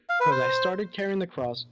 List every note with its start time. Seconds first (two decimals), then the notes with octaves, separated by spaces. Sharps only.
0.09 F5
0.20 B4
0.31 C5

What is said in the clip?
because I started carrying the cross.